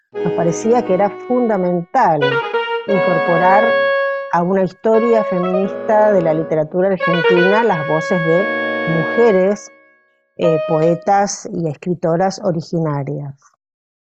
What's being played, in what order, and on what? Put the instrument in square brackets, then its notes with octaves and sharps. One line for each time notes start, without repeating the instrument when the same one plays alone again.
[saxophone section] B2 G#3 D#4 G#4
A#4
G#4
F#4
B4
A#4
G#4
A#4
C#3 G#3 B3 C#5
C#5
E5
D#5
A#2 G#3 B3 C#5
C#5
B4
A#4
B4
C#5
B2 A#3 D#4
D#5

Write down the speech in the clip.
Nos parecía que era fundamental incorporar a una historia feminista de la literatura argentina las voces de mujeres, eh, poetas y escritoras originarias.